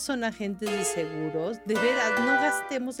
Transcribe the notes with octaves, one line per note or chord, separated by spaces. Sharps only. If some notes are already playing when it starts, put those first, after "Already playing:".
G#4 A4 F5
D4 D#4 F4 B4
G4